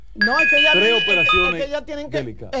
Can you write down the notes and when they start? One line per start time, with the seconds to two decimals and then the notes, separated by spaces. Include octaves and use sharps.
0.21 G#6
0.39 D#7
0.57 F#7
0.75 F#7
0.92 F#7
1.11 D#7
1.29 D#6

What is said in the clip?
No, es que ella Tres operaciones es que ella tienen que, Sí, que pero es